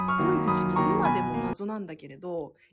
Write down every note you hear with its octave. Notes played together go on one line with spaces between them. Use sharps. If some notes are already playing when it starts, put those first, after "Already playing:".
Already playing: F#2 B5 D#6
C#6 F6
D#3 F#3 A#3
F#2 B5 D#6
D#3 F#3 A#3 A#5 C#6
B2 G#5 B5
A#3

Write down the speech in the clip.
ごい不思議。今でも謎なんだけれど、